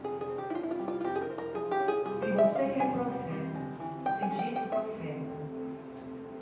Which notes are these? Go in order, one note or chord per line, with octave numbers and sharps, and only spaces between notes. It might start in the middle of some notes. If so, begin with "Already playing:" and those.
F3 G#4
G#4
C4
G4
E4
C#4 F4
E4
F4
G3
F4
F4
C4 G4
G#4
A#4
C4
A#4
F3 G#4
G4
C#4
G#4
G3 G#4
C5
G3
E5
G3 F5
G3 G#5
G3
G3
G#3
E3
G3 G5
G#5
C#4
G5
G3 G5
E5